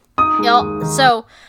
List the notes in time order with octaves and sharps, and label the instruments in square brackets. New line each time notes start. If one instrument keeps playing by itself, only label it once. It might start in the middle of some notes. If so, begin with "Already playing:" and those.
[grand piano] D#4 [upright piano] D#6
[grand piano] G#3
D#2
D#3